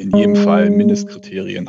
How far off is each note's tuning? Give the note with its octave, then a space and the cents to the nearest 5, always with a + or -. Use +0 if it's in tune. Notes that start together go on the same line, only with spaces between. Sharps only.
G#3 -30